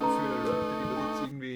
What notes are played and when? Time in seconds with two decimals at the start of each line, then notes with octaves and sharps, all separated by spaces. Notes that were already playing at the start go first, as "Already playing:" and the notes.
0.01 A3 C#4 D#4 B4 A#5
0.47 A#4 B4
0.97 D4 E5 C#6